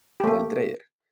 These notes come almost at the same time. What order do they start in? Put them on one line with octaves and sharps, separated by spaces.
G4 A3 A#3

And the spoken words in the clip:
del trader.